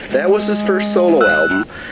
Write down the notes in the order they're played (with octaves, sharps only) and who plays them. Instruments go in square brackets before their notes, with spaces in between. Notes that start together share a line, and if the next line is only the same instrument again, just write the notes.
[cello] G#3
[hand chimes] E6 F#6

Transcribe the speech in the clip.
That was his first solo album.